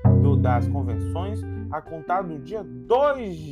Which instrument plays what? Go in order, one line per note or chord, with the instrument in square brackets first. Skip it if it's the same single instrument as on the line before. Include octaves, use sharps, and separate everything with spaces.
[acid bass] F#2 [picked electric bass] B2 G3